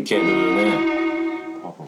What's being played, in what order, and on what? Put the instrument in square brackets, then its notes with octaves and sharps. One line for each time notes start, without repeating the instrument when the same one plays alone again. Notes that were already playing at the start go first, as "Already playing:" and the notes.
[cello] D#4 F#4 [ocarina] E4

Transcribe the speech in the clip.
いけるね。多分。